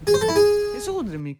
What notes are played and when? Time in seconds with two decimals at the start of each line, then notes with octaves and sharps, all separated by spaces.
0.07 G#4
0.14 C5
0.21 A4
0.29 E4
0.36 G#4